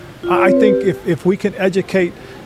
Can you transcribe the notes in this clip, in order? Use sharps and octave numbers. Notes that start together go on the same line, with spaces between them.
F4
C#5
C4
B4
G4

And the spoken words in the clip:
I think if, if we can educate